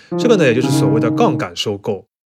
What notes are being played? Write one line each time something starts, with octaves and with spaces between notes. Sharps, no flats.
F3
D#3
D#3
C#3
D#3
D#3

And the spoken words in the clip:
这个呢，也就是所谓的杠杆收购。